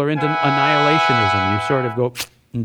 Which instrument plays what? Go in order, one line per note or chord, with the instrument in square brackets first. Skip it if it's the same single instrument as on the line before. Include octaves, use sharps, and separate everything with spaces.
[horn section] B4 E5 F#5 G#5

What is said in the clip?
are into annihilationism. You sort of go and